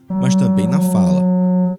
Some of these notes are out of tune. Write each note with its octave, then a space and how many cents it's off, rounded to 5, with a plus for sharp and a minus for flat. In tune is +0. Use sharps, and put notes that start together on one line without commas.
F#3 +35
F#3 -25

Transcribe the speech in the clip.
mas também na fala.